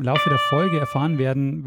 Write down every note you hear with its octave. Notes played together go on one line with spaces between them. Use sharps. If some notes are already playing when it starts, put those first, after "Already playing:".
D5